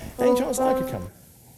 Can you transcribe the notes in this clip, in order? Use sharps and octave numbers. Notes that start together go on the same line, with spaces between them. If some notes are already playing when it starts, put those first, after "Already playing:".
B3
C4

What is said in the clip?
Any chance that I could come?